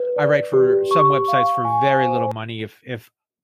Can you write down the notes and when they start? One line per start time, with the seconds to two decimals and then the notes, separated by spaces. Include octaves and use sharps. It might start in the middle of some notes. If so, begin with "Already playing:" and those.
Already playing: B4
0.16 D5
0.53 G4
0.91 C#6
1.28 F5
1.65 G#5
2.03 C5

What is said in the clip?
i write for some websites for very little money if if